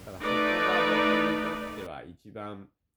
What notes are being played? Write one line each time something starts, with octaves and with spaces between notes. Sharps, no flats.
A3 D#4 B4 D5